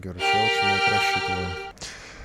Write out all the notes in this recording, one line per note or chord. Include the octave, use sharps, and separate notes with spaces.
G4 A#4 G5 F6